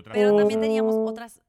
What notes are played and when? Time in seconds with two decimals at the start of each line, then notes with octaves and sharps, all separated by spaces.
0.16 G#3
0.50 A3